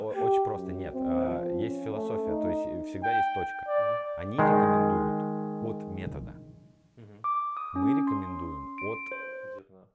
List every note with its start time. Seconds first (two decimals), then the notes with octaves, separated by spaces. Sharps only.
0.15 G4
0.54 F#2
0.94 C4
1.25 F3
1.56 C#4
1.95 A3
2.27 D#4
3.03 G5
3.67 D5
4.39 D#3 G#3
7.24 D6
7.57 D#6
7.76 C#4
8.07 C6
8.78 D7
9.12 C5